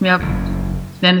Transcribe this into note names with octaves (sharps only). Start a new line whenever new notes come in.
F#1 E2